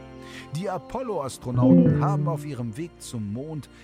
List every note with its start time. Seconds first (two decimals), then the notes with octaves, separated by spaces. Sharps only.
1.55 B2
1.62 C4
1.70 F3
1.78 B3
1.86 D3